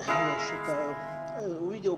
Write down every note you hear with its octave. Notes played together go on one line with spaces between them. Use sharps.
G#3 E4 F5 A#5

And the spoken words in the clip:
я считаю, увидел